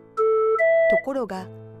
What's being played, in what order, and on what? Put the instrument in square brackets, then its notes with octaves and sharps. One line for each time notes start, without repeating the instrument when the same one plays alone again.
[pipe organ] A4
E5